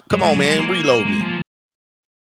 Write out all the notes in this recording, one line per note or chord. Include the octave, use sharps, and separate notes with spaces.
F#3
G#3
F#3
G#3
A#3
G#3
F3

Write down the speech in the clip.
Come on, man. Reload me.